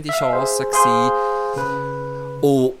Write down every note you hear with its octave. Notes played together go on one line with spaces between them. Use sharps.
E5 F5
G#4 C5
G#4 C5 F5 C6 D#6 G6
C#3 B4